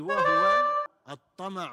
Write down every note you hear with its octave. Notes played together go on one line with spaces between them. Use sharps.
C#5
C5
D5